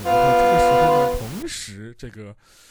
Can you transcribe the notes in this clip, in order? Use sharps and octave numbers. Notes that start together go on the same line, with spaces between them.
B3 F4